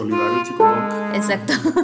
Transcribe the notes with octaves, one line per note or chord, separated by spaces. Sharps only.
F4
G#3 A4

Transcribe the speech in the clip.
Solidario el chico punk. Exacto.